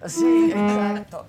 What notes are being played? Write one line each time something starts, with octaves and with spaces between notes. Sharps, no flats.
E4
G#3